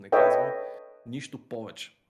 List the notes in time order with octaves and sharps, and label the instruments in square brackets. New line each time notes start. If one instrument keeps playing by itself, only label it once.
[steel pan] A4 B4 C#5 D#5 E5 G5